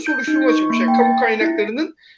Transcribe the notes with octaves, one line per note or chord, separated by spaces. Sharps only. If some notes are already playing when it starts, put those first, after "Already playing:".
G6
D#4
C#6
A#3
G5
A6
E4